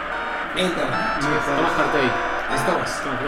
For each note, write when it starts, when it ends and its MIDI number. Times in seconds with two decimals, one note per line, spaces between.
0.11 0.43 70
0.11 0.43 78
0.64 0.82 78
0.92 1.17 76
0.92 1.17 79
0.92 1.17 81
0.92 1.17 88
1.22 1.46 64
1.22 1.46 70
1.22 1.46 77
1.22 1.46 85
1.22 1.46 86
1.46 2.39 63
1.46 2.39 65
1.46 2.39 71
1.46 2.39 73
1.46 2.39 86
1.46 2.39 87
2.49 2.75 58
2.49 2.75 65
2.49 2.75 69
2.49 2.75 79
2.49 2.75 87